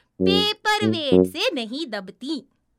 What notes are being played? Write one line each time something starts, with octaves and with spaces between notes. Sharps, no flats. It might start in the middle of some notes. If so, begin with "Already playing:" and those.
F#2
A2
F#2